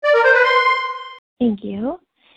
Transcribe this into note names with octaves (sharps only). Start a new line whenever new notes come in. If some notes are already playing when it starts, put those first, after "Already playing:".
D5
A#4
C5
B4
C6